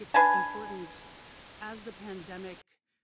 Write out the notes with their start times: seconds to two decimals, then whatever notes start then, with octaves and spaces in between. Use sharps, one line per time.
0.14 D4 B4 G#5 A5